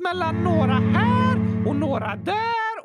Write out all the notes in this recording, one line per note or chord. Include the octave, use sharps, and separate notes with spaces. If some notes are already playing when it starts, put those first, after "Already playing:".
F#2 A2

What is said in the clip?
mellan några här och några där